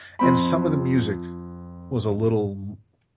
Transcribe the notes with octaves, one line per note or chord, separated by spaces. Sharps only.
F2 C4 B5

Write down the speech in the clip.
and some of the music was a little